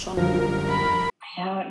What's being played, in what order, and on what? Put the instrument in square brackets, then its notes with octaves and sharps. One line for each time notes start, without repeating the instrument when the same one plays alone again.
[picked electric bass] F#2 D3 G3 [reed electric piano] F3 [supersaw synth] A#4
[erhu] B5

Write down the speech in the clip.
schon ja,